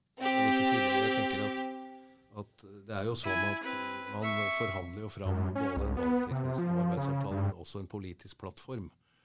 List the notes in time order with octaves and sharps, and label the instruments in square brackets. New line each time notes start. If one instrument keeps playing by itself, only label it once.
[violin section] C4 G4
[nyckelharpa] E4 G#5
C4 B4
E5 C#6
[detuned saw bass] F#2
C#4
C2
B3
C3
F3
C#3
G2